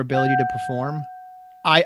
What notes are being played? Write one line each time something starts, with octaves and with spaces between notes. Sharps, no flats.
F#5 G6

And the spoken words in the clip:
ability to perform. I,